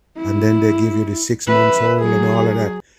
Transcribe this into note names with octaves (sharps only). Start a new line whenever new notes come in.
E4
B4 E5
F#3 G#4